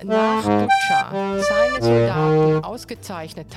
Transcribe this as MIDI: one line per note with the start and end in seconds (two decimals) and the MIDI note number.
0.09 0.39 57
0.42 0.64 44
0.69 1.01 79
1.12 1.41 55
1.42 1.76 74
1.79 2.11 46
2.13 2.58 51